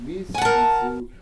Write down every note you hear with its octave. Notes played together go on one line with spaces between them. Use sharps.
A#4 F#5 G#5 A5